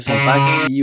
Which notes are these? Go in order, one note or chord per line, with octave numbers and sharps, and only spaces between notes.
C#3
D#3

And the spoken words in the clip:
sont pas si